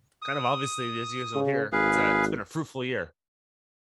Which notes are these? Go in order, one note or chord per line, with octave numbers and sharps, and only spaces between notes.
D#6
C#3
G#1 G#4 B4 F5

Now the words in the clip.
kind of obviously as will hear, it's a it's been a fruitful year.